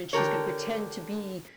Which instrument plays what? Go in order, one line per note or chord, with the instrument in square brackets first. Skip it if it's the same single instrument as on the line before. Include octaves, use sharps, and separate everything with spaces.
[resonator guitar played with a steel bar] D3 G4 A#4 C#5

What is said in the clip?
and she's going to pretend to be